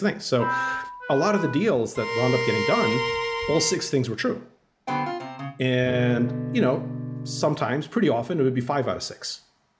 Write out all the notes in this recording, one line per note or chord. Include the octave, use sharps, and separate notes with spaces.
C4 B5
B4
A#4 C6
D3 F#3 B3 F#4 C5 G5
F4
C3 C5
C#3
B2 D3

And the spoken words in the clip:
things. So, a lot of the deals that wound up getting done, all six things were true. And you know, sometimes, pretty often, it would be five out of six.